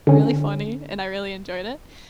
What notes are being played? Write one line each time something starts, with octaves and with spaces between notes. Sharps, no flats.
D3 C#4